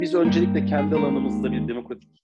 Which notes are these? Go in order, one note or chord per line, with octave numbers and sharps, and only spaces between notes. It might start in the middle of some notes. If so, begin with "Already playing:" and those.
Already playing: D#4
G2 G3 A#3
G#4
D#2 D#3 G#3 A#4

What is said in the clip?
biz öncelikle kendi alanımızda bir demokratik